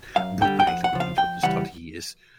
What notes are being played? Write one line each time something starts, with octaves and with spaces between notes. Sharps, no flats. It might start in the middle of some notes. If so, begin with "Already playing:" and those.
F#2 F5
D3 G3 G5
G5
F2 F#5
F#5
C#3 F3
F5
F2 G5
C#3 E3 G3 F#5